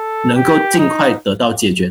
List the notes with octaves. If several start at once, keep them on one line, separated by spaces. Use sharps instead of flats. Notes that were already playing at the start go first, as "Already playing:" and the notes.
Already playing: A4
G4
D#4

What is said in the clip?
能够尽快得到解决。